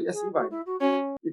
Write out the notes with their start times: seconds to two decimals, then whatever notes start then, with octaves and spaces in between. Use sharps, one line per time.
0.13 G#4
0.35 F#4
0.50 E4
0.66 F#4
0.80 C#4 F#4